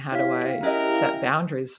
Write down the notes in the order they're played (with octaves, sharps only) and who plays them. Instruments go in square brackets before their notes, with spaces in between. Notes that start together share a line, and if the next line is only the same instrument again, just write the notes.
[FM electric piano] E4 G4 F5 [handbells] C#5 B6
[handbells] C#4 E5 G5 [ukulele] G#4 D#5 [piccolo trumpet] A#4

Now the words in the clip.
how do I set boundaries